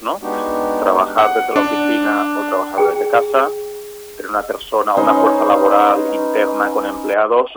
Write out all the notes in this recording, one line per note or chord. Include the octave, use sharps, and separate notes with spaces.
G#3 B3 D4 D#4 F#4 G4
F#5
D4
G#4 G5
C#4 D#4 B4 C5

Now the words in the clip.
¿no? Trabajar desde la oficina o trabajar desde casa, tener una persona una fuerza laboral interna con empleados